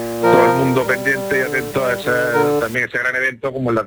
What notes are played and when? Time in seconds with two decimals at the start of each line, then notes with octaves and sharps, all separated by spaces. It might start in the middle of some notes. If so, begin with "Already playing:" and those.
Already playing: A#2
0.23 F3 A#4
0.54 F2
0.83 G3
1.14 G3
1.43 D3
1.73 G3
2.03 D3
2.33 D3 A#4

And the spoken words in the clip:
todo el mundo pendiente y atento a ese, también ese gran evento, como en las